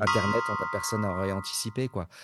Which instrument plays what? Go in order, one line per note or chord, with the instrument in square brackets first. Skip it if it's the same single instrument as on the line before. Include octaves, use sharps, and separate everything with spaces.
[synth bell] A#5 C6 C#6 D#6 F6 B6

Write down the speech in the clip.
Internet, on a personne n'aurait anticipé quoi.